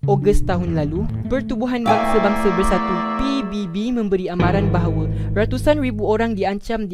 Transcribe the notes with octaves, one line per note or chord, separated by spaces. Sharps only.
C#3
D4
A#1
F#2
E2
F#1
D#2
A2
A3
E2 A3 A#3 D5 E5 F5 G5 G#5
G#1 G#2 E3